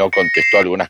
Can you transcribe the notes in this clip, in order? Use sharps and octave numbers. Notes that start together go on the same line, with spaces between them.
A#6 C#7
C7 E7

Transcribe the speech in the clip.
contestó algunas